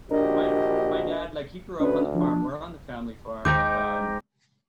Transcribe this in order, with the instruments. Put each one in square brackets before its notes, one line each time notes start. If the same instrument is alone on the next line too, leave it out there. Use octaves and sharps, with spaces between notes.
[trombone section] A#1 F#4 G4 [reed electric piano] D4 A#4 [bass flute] D#5
[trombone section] D2 [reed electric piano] C#4 D4 [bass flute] B4
[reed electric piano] F3 [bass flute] D4
[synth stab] G#1 D#2 [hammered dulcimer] G#2 G5 A#5 [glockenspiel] D6 [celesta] G6